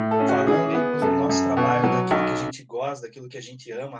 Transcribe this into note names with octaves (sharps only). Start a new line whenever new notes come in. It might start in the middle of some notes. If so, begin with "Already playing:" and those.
Already playing: A2
A4
C#4
F#4
E3 G#4
B3
F#2 A4
F#2
B2
F#3
B1